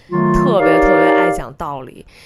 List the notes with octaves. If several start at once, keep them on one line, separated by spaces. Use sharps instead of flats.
D#3 F#3 A3 F4
D#4 G4 A#4 C#5 D5 F5